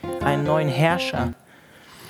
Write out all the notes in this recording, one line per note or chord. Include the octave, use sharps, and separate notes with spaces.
C4 F4
G#3 F4
F3
C4
F2 A#2